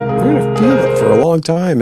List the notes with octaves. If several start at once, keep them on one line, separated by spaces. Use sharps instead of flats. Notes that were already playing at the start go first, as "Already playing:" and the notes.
Already playing: C2 C3 D#3 G#3 A#4 F5
G#4
G#4
C5
A#4
C5
A#4